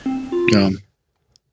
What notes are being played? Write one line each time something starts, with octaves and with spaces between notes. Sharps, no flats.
C4
F4